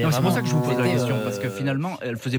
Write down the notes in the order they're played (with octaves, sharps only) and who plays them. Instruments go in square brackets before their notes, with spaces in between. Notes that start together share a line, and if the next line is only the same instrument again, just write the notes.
[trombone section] B2